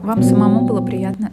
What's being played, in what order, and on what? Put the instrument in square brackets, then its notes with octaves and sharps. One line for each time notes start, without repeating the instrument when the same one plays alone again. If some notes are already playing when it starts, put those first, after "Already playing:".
[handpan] A#2 F#3 G3 B3 C4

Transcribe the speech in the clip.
вам самому было приятно